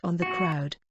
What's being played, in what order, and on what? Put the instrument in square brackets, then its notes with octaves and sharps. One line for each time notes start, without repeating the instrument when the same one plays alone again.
[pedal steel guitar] F#4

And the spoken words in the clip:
on the crowd,